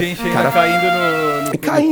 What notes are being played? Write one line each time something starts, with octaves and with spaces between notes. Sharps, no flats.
A#3
F5
E5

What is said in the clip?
gente ainda Cara, caindo no, no, no caindo.